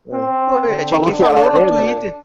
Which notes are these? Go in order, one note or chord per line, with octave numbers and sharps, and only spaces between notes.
C4
D3
D4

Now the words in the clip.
É. Foi, a JK que falou no é, né? Twitter. Né?